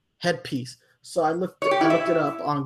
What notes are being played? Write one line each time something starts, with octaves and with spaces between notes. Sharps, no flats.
C#5
G4
E4
E5